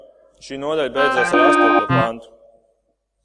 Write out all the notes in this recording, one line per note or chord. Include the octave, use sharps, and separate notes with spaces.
C4
F3 G5
D4 D#4 F4 G5
C3 F3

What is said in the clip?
šī nodaļa beidzās ar 8. pāntu.